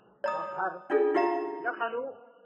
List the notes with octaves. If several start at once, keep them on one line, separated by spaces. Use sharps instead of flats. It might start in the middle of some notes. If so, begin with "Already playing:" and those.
C#5 A#5 D#6
C#4 D4 F4 G#4 A4
E4 F4 G4 F5 A#5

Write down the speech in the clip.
وأصحابه دخلوا